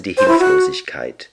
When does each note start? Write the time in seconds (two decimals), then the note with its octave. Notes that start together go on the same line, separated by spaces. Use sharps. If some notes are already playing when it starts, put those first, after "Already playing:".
0.17 C5
0.28 E4
0.39 F#4